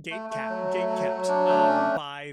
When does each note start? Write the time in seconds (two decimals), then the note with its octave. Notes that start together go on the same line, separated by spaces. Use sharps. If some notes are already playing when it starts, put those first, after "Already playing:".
0.10 A3
0.30 A3
0.50 F#3
0.69 A3
0.89 F#3
1.08 F#3
1.28 D4
1.48 A3
1.69 C#4